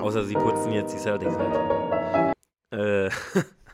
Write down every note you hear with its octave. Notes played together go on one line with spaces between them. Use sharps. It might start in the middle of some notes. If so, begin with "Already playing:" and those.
Already playing: A#2 A#3 C#4
G#2 D#3 G3 B3 D#4 A#4
G2 E3 A#3 D#4 B4
A#4 C#5
D#5
A#4 C#5
A#4 C#5
C#5 E5
E3 G3 C#4 E5 G#5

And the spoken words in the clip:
Außer sie putzen jetzt die Celtics weg. Äh,